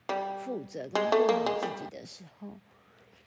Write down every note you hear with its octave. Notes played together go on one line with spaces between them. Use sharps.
G3
G#3
A3
A#3
G#3
G3